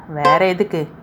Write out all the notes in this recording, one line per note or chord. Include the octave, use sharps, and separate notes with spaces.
C5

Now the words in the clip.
வேற எதுக்கு?